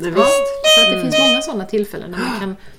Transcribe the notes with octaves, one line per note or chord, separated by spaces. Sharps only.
C#5
D#5
D#5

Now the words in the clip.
Nej, ja. Mm. så att det finns många sådana tillfällen där man kan,